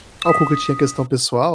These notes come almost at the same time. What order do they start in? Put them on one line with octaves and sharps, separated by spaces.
E7 D#6 B6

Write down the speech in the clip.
ao Kukoc tinha questão pessoal